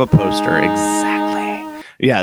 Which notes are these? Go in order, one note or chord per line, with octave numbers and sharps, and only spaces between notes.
G#3 D#4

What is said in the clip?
a poster exactly yeah